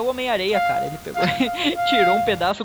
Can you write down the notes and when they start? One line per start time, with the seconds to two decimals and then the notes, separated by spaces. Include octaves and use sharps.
0.54 F5
1.16 F5
1.46 F5
1.77 F5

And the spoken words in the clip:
o Homem-Areia, cara. Ele pegou, tirou um pedaço